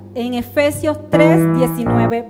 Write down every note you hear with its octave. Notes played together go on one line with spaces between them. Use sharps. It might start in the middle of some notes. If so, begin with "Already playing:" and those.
E3
A#1